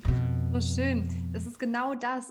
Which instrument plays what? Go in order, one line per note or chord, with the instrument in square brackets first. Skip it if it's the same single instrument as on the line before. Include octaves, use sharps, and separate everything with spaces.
[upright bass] F2 B2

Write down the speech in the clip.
So schön. Es ist genau das.